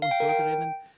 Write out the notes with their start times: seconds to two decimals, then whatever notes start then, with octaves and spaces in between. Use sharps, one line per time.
0.02 F5
0.11 G5
0.20 A#4
0.29 G5